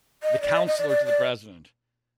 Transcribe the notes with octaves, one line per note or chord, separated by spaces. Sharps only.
D#5
D5
D#5
D#5
D5
D5
D5